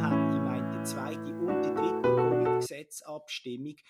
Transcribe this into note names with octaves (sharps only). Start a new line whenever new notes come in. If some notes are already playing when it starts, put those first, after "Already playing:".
Already playing: A2 E3
C#4 E4
D4 F#4
F#4 A4
B2 G4 B4
F#4 A4
D4 F#4
F#4 A4